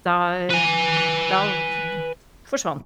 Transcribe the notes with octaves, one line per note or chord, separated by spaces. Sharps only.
B4 G#5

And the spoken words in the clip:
Da, da forsvant